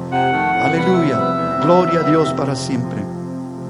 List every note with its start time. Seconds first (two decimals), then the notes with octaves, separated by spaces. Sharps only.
0.11 C3 F#5
0.32 D#3 A3
0.53 A2
0.73 G3 B3
0.94 A2 E5
1.14 G3 B3
1.35 E2
1.56 D#3 G3 B3
1.76 E2
1.97 D#3 G3 B3
2.18 D#2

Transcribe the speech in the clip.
Aleluya. Gloria a Dios para siempre.